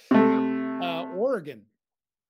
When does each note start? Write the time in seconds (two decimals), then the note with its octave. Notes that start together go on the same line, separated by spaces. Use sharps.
0.11 C3 A3